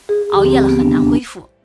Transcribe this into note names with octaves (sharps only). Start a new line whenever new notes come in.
G#4
D#2 D3 F3 G4
C4
C4
B3
D2 C3 D#3 G3 D4
D4